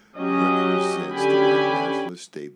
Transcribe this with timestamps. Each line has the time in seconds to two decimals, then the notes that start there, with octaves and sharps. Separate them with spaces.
0.17 F#3 C#4 G4 D#5
1.13 D3 C#4 G4 G#5 B5